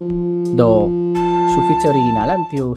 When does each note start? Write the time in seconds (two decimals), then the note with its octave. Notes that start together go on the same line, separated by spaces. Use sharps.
0.01 F3
1.15 A5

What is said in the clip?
Do sufiĉe originala en tiu